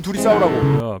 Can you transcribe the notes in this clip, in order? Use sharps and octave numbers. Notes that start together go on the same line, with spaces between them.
E3 G#3 C4
G#2 D#3 F#3 F#5
A4
C#3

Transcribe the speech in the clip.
둘이 싸우라고. 어,